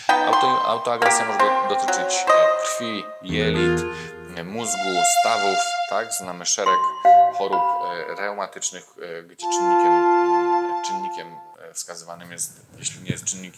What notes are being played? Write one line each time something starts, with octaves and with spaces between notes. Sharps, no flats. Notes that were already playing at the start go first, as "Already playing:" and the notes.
B3 D#4 G5
C6
A#3 G4
C4
F#3
C5 D#5
E2 G4 G#4
A#4 F#6
F4 A5 D#6 G#6
G#6
F5
C6
F5
B5
F4 A5